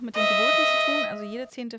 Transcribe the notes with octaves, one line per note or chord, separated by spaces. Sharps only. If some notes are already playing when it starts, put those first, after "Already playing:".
D#5 E5